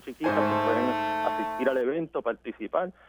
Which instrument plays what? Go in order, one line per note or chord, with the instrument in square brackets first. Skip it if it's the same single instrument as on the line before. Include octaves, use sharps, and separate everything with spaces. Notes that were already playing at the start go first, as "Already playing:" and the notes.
[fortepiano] G#2 C5 G#5 [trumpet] A3